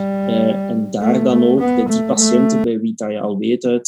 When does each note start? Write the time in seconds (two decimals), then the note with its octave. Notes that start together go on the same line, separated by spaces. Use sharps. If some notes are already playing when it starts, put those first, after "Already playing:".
Already playing: G3
1.01 A3
1.30 A3
1.60 B3
1.88 A3
2.17 A3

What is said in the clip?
Uh, en daar dan ook bij die patiënten, bij wie dat je al weet uit,